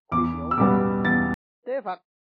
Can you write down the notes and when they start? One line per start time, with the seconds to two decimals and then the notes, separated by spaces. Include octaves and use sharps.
0.12 E2 D6
0.51 E6
0.58 B2 G3 B3 D6
1.05 E2 A6